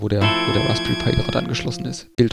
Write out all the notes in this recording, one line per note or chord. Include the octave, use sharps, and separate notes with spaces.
F3 A3 C4 E4 A4 G#6 D7